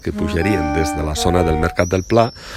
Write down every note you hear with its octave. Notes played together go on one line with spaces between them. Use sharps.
G#3
D4 G5
A#3 F#5
A#4